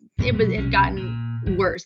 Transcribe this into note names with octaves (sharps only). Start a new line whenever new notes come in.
G2 B2 B3 C4
B2 F#3 G3
B1 C3 G#3 C#4
A#2
G#1